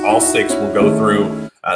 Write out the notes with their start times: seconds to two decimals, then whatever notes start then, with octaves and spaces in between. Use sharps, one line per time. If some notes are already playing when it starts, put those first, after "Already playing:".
Already playing: D#4 F#4
0.11 E4
0.20 D#4 F#4
0.50 C#4 E4
0.79 D#3 A3 C#4 D#4 E4 G#4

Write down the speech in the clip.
All six will go through uh,